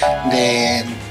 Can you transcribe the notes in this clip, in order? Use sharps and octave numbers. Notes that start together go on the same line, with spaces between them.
D5 E5 F#5 G#5 B5